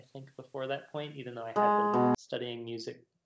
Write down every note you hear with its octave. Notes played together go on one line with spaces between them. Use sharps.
G#3
B2